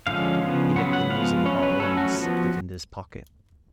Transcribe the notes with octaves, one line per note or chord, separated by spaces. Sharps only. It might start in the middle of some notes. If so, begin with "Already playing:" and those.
D3 F3 G#3 C#4 F5
C#3 F3 B3
C#3 F#3 B3 F#5
F#5
F3 G#3 B3 F5
F#3 C#4 C#5
B4
F#3 A3 C#4 A4
F#4
F3 B3